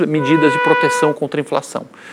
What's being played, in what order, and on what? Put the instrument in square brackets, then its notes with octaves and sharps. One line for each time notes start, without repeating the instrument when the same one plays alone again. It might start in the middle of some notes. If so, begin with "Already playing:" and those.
[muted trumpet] B4